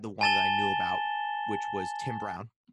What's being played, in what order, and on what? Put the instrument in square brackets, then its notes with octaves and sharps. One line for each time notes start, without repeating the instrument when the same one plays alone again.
[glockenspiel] G#5 A5 A6 E7 G7